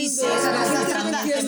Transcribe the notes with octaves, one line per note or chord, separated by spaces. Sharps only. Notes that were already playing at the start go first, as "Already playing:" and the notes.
D3 C#4 F4